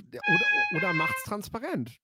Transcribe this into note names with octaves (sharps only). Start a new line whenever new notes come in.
G#5
C5